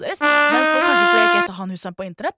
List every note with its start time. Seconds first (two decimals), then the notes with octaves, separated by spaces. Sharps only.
0.22 D4
0.52 D#4
0.82 F4